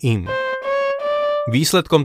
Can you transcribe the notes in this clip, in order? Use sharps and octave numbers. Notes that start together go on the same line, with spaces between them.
C5
C#5
D5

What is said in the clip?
im. Výsledkom